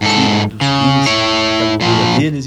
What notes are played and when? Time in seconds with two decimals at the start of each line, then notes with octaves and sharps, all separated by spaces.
0.02 G#2 A4
0.61 C#3
1.06 E4 C#5
1.81 A#2 F3